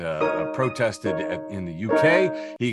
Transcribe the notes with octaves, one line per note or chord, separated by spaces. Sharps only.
D#4 A#4 C#5 D#6
D#6
D#4 A#4 C#5
D#4 A#4 C#5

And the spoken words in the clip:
uh, uh, protested at, in the UK. He